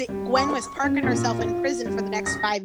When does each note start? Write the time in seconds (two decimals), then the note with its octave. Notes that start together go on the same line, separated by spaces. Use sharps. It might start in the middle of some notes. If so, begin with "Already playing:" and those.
0.09 G3
0.36 C#6
0.84 C#4
1.03 A#2
1.39 F4
1.86 G3
2.26 A#6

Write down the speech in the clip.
it- Gwen was parking herself in prison for the next five